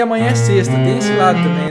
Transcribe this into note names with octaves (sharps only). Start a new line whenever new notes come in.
A#2
C3
G#3
F3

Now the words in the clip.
amanhã é sexta. Tem esse lado também,